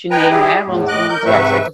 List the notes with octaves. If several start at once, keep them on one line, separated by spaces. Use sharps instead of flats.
D#4 B4 G5 G#5 A#5
G3 E4 G4 G#4
E2 A2
A2 D#5 D6 F#6
A#4 G6
G#2 C3 B4 E5 C#6